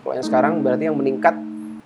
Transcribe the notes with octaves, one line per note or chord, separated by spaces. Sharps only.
A3 D#4